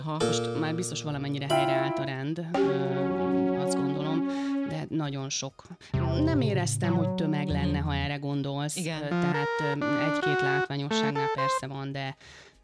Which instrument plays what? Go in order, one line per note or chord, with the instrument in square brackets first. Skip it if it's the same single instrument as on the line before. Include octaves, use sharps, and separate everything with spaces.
[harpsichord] A#2 A4
[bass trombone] E4 [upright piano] F4 E5 G5 [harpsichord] B5
[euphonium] F#3 [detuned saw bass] C#4 [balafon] G4 G5
[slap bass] E2 G3 C4 [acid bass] C3
[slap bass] A2 C#3
[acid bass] F#3
[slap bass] E2 F3
[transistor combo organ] F3
A#4
D4
F#4
A3
A4
C5